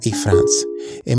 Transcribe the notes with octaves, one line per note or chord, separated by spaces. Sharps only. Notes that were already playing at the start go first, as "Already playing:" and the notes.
D4
F4 G#4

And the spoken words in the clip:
y Franz. En